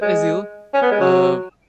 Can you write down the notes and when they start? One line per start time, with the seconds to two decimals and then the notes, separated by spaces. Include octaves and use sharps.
0.02 G#3
0.74 C#4
0.82 B3
0.92 G#3
1.01 F#3